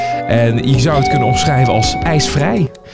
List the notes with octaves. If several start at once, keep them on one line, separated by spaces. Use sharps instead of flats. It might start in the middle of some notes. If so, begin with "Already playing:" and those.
Already playing: B2 B3 F5
D4
B3
G3
D3
G3
F5
F#5
B3
D#2
D#2
E3
C#3
G3
E2
G3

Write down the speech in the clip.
En je zou het kunnen omschrijven als ijsvrij.